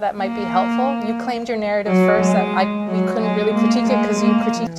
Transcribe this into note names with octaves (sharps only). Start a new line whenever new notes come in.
A#3
F#3
G#3
F#3
G#3
A#3
G#3
A#3